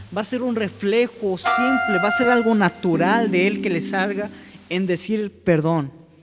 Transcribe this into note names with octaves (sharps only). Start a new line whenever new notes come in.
F#4 E5 F5 D6
G3 B3 C#4 D#4 G4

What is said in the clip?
Va a ser un reflejo simple, va a ser algo natural de Él que le salga en decir perdón,